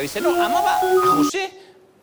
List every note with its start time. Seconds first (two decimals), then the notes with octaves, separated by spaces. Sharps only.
0.20 F4
0.34 F5
0.54 G#5
0.70 F#5
0.82 F#4
0.97 D#6
1.12 D4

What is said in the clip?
Dice, no, amaba a José